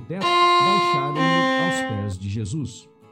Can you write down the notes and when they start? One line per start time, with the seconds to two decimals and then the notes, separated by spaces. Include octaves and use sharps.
0.21 F4
1.16 C4